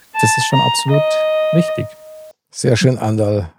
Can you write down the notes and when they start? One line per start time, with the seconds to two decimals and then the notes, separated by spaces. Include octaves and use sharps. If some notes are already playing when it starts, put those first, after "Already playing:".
0.15 A5
0.53 A#5
0.90 D#5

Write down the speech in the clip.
das ist schon absolut richtig. Sehr schön, Andal.